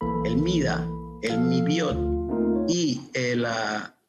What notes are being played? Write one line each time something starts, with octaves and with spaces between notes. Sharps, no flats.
B1 E3 A#3 A4 B5
F3 A4 F5
D2 F4
A3 A#3 C4 D#4 F4 A#4
C#5